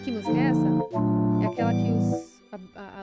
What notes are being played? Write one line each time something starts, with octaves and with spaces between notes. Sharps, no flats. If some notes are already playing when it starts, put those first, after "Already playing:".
D3 F3 A#3 D#4
A#2 F#3 A3 D4 F4
A2 E3 G3 B3